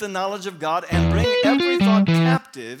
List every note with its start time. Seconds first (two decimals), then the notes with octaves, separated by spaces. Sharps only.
0.93 E2
1.24 B4
1.45 C#4
1.60 F4
1.81 G3
2.08 E3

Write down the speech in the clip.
the knowledge of God and bring every thought captive